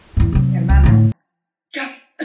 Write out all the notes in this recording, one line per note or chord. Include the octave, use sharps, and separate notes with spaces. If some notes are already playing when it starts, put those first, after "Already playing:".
E2 G#2
C3 F#3
C#2
A2 D3